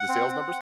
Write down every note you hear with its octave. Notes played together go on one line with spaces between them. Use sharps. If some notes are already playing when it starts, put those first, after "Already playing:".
Already playing: F#5
C4